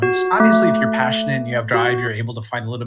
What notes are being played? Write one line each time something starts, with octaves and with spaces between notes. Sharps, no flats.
F#4
A3
F#4